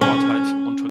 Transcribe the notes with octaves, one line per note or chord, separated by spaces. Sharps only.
C#4